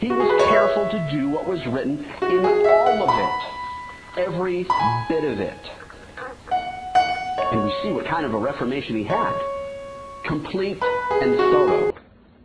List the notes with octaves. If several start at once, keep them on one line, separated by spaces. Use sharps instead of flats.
F#4
G#4
B4
C#5
E5
F#4
G#4
E5
F#5
B5
B5
G#5
F#5
F#5
C#5
C#5
B4
G#4
F#4
G#4